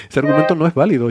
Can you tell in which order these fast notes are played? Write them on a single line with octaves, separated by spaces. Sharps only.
D#5 C5 G5